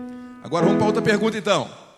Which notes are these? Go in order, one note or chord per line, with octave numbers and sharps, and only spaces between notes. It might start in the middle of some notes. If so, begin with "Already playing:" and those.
Already playing: B3
E3 G#3 B3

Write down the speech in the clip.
Agora vamos para outra pergunta então.